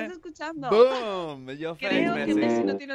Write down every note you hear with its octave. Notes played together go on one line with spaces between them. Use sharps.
A1
D2
G#2
A#2
G2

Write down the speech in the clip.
estás escuchando. ¡Boom! In your face, Creo Messi. que Messi no tiene